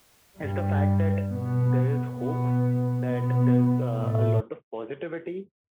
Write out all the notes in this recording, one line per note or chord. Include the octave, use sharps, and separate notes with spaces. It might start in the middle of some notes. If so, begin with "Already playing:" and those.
G2 G3
B2 B3
B2 B3
B2 B3
A2 A3